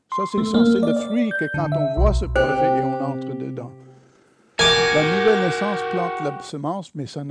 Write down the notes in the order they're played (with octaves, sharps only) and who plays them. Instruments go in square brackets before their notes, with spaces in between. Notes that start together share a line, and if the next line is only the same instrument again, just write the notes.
[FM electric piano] C6
A3
A#3
D5
D5
G6
D3
E5
B1
[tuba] C3 [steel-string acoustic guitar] G4 [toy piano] C5
[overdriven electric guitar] F#4 G4 [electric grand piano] A#4 [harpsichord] G#5 D6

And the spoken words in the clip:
Ça, c'est censé le fruit que quand on voit ce projet et on entre dedans. La nouvelle naissance plante la semence, mais